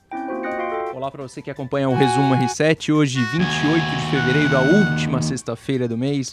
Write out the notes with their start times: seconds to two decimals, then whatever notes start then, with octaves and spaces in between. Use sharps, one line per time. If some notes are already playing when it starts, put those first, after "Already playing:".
0.11 C4 C#4 E4 G5
0.28 A#3 F4 F#4 C5
0.43 D#5 G5 D#6 F#6 A#6 C#7
0.58 F4 F#4 F5 C6 D7
0.72 A4 G5
1.90 F#4 G#5
3.16 F#4
3.39 D#2 F#4 G#5
4.17 F#5